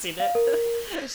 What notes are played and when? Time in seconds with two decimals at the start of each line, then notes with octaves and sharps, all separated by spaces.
0.20 F5
0.35 A#4